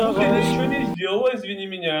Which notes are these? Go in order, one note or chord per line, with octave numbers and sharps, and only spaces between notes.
E2 E3 G3 A#3 G4 A#4
E2 E3 G3 A#3